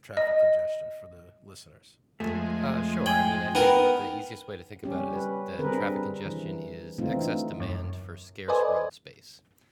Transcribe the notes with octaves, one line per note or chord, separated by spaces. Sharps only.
D#5
F2 G#3 A3
G5 G#5 G#6 F#7
B3 D#4 A#4 G5 D#7
G3 C#4 G4
B4
D3 G3 C4 G#4 A#4 B4
E3
D3 E3 A3 C4 D#4 F4
F#2
A4 B4 C5 D5 D#5 G#5